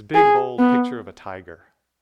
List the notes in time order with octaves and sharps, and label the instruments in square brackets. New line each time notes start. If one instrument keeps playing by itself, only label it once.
[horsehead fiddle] G#4
B3